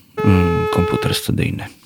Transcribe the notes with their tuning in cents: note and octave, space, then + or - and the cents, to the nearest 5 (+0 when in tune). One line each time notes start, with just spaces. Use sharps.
A4 -45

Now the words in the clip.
mm, komputer studyjny,